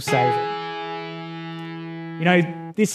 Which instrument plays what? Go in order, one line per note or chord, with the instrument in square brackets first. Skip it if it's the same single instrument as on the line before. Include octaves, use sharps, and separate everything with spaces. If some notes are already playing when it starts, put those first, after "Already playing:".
[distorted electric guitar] E3 [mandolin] G#4